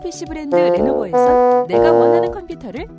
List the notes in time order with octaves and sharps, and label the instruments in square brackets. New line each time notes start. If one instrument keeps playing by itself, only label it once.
[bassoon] F3
D2
B3
A#2